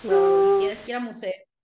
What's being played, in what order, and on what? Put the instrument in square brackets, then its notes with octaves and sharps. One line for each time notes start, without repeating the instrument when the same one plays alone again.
[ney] G4